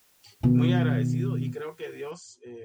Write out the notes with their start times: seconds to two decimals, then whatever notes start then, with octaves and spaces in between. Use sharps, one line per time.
0.43 B2 D#3